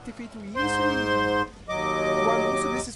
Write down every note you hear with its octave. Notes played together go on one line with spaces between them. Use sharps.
G#2 C5 C6
D#2 F#3 D#5 D6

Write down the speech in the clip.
ter feito isso e, e o anúncio desses